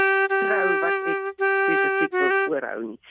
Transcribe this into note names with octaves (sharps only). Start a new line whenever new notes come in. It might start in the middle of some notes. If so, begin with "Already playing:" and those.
Already playing: G4
G4
G4
F#4
G4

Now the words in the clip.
vrou wat ek spesifiek wil voorhou nie.